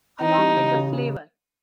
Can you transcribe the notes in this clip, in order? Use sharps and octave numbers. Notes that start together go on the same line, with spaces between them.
E3 D#4
G3
C#3
C#3
C#3